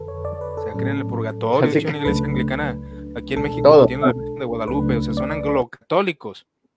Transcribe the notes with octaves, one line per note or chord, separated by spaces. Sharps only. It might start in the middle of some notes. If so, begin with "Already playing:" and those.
Already playing: F2 D3 A4 B4
C#5
D5
B4
A4
A2 F#3 C#4
A4
C#2 C#3 F#3 A3 D4 B4
B1 B2 G#3 D4 A4
C#2 C#3 F#3 A3 D4 B4
D5
D5